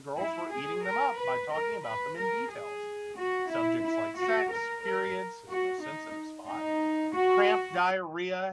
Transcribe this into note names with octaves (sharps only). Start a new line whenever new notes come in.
E4
G#4
A#4
B4
A#4
B4
A#4
G#4
F#4
E4
E4
F#4
A#4
A#4
F#4
D#4
D#4
F#4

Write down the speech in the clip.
girls were eating them up by talking about them in details. Subjects like sex, periods, his most sensitive spot, cramp, diarrhea,